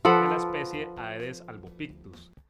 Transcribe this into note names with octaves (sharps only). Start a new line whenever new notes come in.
F3 A4 B4 F#5